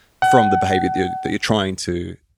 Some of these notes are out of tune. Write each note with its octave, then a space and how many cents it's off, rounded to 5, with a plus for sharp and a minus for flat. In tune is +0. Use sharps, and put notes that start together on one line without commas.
F#5 +30